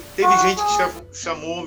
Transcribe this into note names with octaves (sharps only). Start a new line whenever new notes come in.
F#4
G#4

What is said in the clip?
teve gente que chamou,